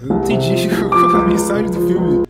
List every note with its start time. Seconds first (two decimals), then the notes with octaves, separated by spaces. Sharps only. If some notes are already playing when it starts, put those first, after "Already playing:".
0.10 C2
0.30 C3
0.51 F3
0.72 C2
0.92 F3 D6
1.13 C#2
1.34 C#2
1.55 C#3
1.75 F3
1.96 C#2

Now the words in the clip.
Eu não entendi qual a mensagem do filme.